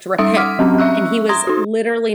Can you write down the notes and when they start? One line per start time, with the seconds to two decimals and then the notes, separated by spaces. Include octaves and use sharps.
0.18 G3 D#4 E5 D#6 E6 D7
0.36 F#5 D6 E6 F6 B6
0.59 F#3 C4 C#4
0.78 E5 C#6 E6 F#6
1.29 A#5 C6 D#6 G#6 A#6
1.47 D#4 F#4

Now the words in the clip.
to repent. And he was literally